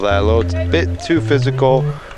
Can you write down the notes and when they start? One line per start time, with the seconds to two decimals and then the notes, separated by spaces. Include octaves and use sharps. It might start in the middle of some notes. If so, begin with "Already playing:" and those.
0.11 F2
0.23 E2
0.34 F2
1.16 A2
1.32 B2
1.48 C3
1.70 D3